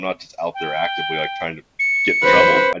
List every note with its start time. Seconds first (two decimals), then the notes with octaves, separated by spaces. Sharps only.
0.54 G5
1.79 C#7
2.24 B4 C5